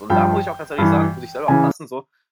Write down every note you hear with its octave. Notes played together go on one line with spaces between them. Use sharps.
G2 F3 G5
G2 E3
C#3 E3 G#5